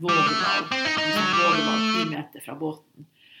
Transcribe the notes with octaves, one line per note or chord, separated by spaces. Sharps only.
G3
A3
F#3
G3
C4
D#4
D#4
F#3
G3
A3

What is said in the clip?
vågehval. Liksom vågehval ti meter fra båten.